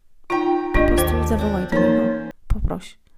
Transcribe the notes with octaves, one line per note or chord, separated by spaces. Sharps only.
D#4 F4 G5 A#5
G#1 G3 D4 F4 D#5
D#2 A4 C5 G5 D6
C4 D4
E3 A#3 C#4 D#4 C5